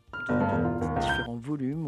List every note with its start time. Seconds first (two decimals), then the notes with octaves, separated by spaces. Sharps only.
0.13 F6
0.29 G1
0.40 G2
0.52 E1
0.64 F4
0.81 D#2
0.96 C#2
1.09 G6